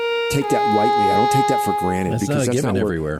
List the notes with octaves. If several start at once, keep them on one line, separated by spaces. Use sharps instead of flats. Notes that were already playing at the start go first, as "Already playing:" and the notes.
Already playing: A#4
G#4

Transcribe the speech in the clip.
take that lightly. I don't take that for granted that's because not that's not everywhere.